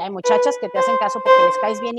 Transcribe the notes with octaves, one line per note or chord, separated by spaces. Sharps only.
B4
C5
C5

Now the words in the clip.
hay muchachas que te hacen caso porque les caes bien